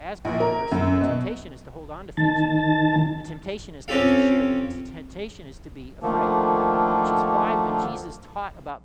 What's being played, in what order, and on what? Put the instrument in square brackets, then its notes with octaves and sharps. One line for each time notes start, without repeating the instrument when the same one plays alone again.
[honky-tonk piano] A#1
A#4
F#2
B2
[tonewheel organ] D#3 A5
[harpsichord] F2 C4 C#4 G4 A4 F5
[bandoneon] D3 D#3 F3 A3 A#3